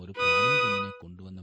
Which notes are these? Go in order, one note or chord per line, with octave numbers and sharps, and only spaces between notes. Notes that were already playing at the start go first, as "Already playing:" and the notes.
B4 D#6